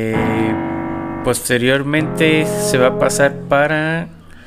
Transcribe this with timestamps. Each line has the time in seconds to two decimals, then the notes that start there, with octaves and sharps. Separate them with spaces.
0.13 F#1 E3 B3
1.99 C3 F3 G#3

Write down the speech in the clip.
posteriormente se va a pasar para